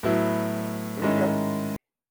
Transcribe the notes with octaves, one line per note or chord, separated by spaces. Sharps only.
A2 F#3 B3 E4
G#2 D#3 G#3 C#4 E4